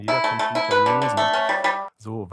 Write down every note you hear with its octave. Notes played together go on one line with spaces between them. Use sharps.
E4
A3
A3
E4
B4
D3
D3
A3
C#4
G3
G3